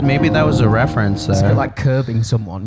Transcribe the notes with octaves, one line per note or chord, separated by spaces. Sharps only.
A#1 F5
G#2 D#3
A#1
G#2 D#3
D#2 G5
D#3
D#2
D#3
C#2 F5
C3 D#3